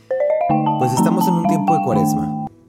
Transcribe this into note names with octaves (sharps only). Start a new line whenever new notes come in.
C5
D5
D#5
F5
D3 A3 D#4 G5
A5
G5
F3 A3 C4 D#4 A#5
A5
G3 D4 F5
G5
D#3 A3 D4